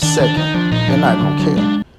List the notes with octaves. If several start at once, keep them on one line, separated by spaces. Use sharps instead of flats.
D#3 D4
D#3 D4
D#3 D#4
F3 D4
A#2 D#4
F3 D4
F#3
D3
F#3
G#3 D4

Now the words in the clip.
second, they're not going to care.